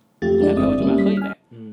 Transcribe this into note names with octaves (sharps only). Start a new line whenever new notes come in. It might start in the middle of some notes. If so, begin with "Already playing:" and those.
F2 A3 F4 G4 A6
G#3 D4 E4 D5
G1 C4 E5 D#6
G3 A#3 C#4 E4
B6
G#5 F6